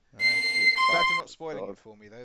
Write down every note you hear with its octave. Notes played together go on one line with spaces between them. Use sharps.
C7
C6